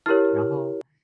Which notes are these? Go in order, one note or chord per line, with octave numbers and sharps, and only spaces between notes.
E4 G4 A#4 C#5 F6